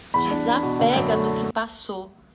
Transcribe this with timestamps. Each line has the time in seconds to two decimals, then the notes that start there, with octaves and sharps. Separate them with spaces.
0.14 E2 B5
0.31 D4
0.47 D4
0.63 B2
0.79 D3
0.96 F#2
1.12 A3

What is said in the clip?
desapega do que passou,